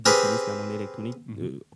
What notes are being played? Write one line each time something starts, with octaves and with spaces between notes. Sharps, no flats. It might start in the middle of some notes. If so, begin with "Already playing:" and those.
C4 G4 G#4 A#4 B4